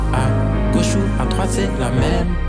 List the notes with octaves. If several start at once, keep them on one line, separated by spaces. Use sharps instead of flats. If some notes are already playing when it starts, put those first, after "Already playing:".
E3 G#3 C#4 E4
B2 G#3 D#4
E3 G#3 C#4
G#3 C#4 F#4 A#4
C#3 F#3 B3 D#4
B2 A#3 C#4 E4 A#4